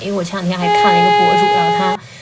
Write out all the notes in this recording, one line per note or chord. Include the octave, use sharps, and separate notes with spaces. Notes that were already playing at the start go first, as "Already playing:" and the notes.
G#4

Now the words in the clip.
因为我前两天还看了一个博主，然后他